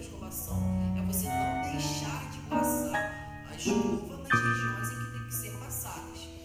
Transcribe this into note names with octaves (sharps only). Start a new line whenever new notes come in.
B1 F#2 F#3
C3 F#5
D3 D#4
B3 D4 D#4
D#5 G#5 G#6 A#6
B2 G3 G#3 A#3
A#2 D6 D#6 G6 A6